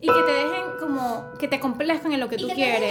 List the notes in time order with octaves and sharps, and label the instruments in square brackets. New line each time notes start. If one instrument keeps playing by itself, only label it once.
[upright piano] B4 E6